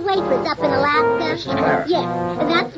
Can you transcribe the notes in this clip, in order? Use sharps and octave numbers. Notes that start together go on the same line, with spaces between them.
A1 D#2 G3 F4 G#4 A4
D3 E3 G3 B4
D#2 A2 C4 A#4
D3 F3 A3 C4 C#4
B2 F3 F4
D#3 F3 A#3 B3